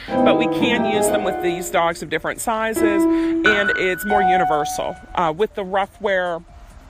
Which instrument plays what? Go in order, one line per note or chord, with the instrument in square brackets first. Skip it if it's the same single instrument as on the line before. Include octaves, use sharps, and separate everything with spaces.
[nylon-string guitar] D#3 B3 E4 C5 G5
F3 A#3
G4 E5 G5
D#4 G#4 E5
F4 D5 F5 F#5
[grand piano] E4
F#6
F#5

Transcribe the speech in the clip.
But we can use them with these dogs of different sizes, and it's more universal. Uh, with the Ruffwear